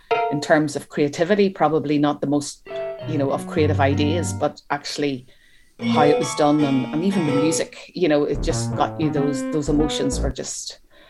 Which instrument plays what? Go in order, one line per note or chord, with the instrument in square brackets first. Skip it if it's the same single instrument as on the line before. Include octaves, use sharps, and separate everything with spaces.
[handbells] A4 A#4 F5 A#5
[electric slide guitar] G4 A4 E5
B2 F#3 D#5
F#3
[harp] G2
[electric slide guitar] F#3 [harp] A#3 A#4
[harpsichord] A#1 A#3 C#6
B3 C4 G#4 A4 F5 F#5
C#5 D5 E5 A5 C#6
A#3 C#4 F4 A#4 D#5
D3 C#4 C#5 A#5
C2 B2 D#4 A4 A#5 B5
[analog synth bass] D1
A#2
A2
D#3
C4
F#1
B3
A#1